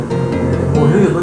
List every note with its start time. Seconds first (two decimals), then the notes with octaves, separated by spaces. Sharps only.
0.10 F3 A#4
0.32 F2
0.53 C3
0.75 A#3